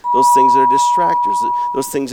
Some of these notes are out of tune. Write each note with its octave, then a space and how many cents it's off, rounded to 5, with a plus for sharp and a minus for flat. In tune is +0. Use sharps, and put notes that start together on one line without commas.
B5 -35